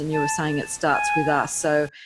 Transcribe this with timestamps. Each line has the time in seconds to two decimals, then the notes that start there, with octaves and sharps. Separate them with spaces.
0.13 A5
0.94 G#5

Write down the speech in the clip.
And you were saying it starts with us. So